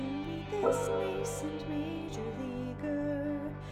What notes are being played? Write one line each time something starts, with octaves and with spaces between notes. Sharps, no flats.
A#4 B4 C#5 E5 E6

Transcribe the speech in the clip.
meet this nascent Major Leaguer.